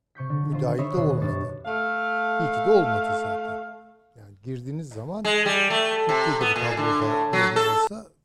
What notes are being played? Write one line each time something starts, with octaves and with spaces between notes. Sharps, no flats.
C3 C#6 G6 B6
D3
D#3 F4 C5
C5 C#5 D#5 E5 B5 C6
D#1 D#2 B2 C5 F#6
F#2 G3 D4 C#6 A6
A3 F5
G#3
G3
A3
C3
B3
A#2
D3
A2
F#3
A4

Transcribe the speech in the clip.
müdahil de olmadı. İyi ki de olmadı zaten. Yani girdiğiniz zaman Türkiye'de bu tabloda yerini alsa